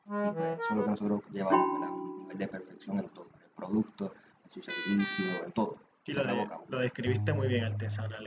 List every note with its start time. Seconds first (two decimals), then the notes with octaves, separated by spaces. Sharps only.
0.08 G#3
0.32 E3
0.58 A#4
0.74 B3
1.50 C#4 D4 E4 F#4 G5 B5
4.69 B4
4.99 G4
7.07 G#2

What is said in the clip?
y pues eso es lo que nosotros llevamos, ¿verdad? Un nivel de perfección en todo, en el producto, en su servicio, en todo. Y lo, describiste muy bien, artesanal.